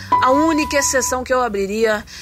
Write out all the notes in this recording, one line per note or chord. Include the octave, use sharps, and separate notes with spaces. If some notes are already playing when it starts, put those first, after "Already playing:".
B5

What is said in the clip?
a única exceção que eu abriria